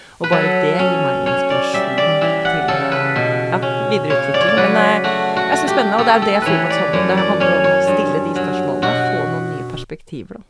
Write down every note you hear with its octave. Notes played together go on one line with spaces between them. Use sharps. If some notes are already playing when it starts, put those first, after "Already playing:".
B4
F#3 A4
C#4
C#4 C#5
D5
G3 E5
D5
E3 E5
F#5
C#3 A4
B4
B2
C#4
C#3 C#5
D5
C#5
D5
F#3 B4
A3 F#4
F#4
A3
G4
A3 A4
A4
E3 B4 C#5
D5
F#2 C#5
D5
C#4 C#5
C#5
G2
F#3
B2 F#4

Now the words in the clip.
Og bare det gir meg inspirasjon til uh, ja, videreutvikling. Men eh, jeg er spennende, og det er det Fuelbox handler om. Det handler jo om å stille de spørsmålene, få noen nye perspektiver.